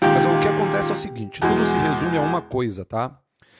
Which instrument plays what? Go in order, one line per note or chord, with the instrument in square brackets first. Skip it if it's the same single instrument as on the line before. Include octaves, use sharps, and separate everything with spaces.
[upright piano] C#2 A#2 D#3 [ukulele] G4
[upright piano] E2 B2 G#3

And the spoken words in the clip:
Mas o que acontece é o seguinte: tudo se resume a uma coisa, tá?